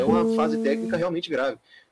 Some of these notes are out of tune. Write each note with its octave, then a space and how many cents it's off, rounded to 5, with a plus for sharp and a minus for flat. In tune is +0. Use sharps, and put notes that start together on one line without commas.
A3 +40